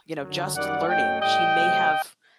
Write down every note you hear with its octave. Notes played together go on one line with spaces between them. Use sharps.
F#2 D3 F#3
F#2 D#3 G3 D5 F#5
F#2 F#3 A3 D#5 G5
A2 G3 D#5 G5
C3 F#3 A3